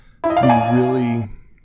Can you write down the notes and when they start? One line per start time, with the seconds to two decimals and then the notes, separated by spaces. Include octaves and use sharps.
0.24 E4
0.30 D#5
0.37 F5
0.43 D5
0.49 G#5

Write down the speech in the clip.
we really